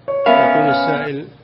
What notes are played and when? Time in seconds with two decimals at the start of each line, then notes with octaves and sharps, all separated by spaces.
0.08 C#5
0.26 B3 C#4 A#4 E5 F5 B5
0.68 F6